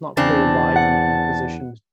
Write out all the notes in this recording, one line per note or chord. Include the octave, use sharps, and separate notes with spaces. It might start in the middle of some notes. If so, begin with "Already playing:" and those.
E2 C#3 C4 D4 A5
F#5